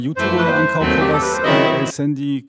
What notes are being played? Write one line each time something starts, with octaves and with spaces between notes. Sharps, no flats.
F#2 E3 A3 C5
B4
C5
D#2 D#3 F#3 A3 C4
G4
A4
B4
C5
D#3 F#3 C4 E4 D#5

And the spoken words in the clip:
YouTube ja ankaŭ povas elsendi